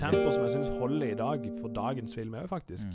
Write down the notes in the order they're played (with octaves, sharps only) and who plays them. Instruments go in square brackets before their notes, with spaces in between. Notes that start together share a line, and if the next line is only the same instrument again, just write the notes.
[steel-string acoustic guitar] A#3 D5 [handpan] G4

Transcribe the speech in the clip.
tempo som jeg syns holder i dag for dagens film òg, faktisk.